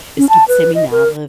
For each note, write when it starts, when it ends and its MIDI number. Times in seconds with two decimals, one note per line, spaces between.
0.18 0.28 61
0.29 0.44 81
0.48 0.71 71
0.75 0.85 75
0.91 1.08 70